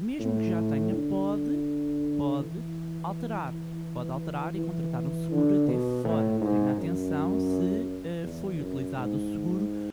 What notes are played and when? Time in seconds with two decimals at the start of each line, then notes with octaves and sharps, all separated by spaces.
0.19 A2
0.92 D3
2.39 E3
4.58 E3
5.31 D3
5.68 B2
6.04 A2
6.41 G#2
6.77 F#2
8.23 E2
8.59 F#2
8.96 G#2